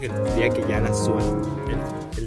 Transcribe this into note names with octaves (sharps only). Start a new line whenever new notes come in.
G#2 A#3 C#4
B2 B3 D#4
G#2
A#3 C#4
G#2
F#3 A#3
D#3 F#3
C#3 E3
C#3
C#3
F#2 D#3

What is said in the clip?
que el día que ya la suban, el, el